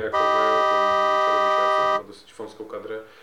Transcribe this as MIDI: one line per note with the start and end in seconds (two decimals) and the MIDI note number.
0.13 1.96 67
0.13 1.96 75
0.13 1.96 83